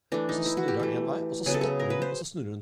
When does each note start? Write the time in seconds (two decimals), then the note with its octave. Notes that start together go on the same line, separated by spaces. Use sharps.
0.12 E3 A3 D4
0.29 D#4
0.46 E4
0.57 F#4
0.68 G4
0.80 E3 A3
1.46 C#3 F#3 B3 G#4
1.54 A4
1.61 G#4
1.80 A#4
1.90 B4
2.02 C5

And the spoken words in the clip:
Og så snurrer den én vei, og så stopper du den, og så snurrer den